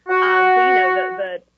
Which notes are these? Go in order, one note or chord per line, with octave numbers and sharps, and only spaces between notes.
F#4